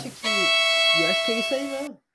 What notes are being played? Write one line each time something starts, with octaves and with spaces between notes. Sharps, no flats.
E5 C#6